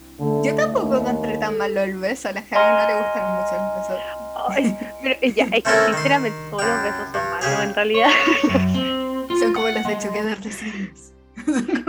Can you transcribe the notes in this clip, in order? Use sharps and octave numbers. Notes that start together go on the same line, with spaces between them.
D3 A3
D#2
A4
D#5 F#5 G#5 A#5 C6 F6
A3 C4 C#4 E4 A4 A#4
D#3 C6
F#2 G5
G2
C#3 G4 G#4
C#5
F#2
C4
F4
F#5
G#3